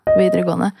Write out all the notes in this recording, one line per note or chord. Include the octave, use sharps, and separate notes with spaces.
D#5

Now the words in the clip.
videregående.